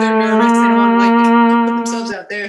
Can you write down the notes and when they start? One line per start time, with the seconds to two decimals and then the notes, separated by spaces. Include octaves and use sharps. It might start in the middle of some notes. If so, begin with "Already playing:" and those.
Already playing: A3
0.40 A#3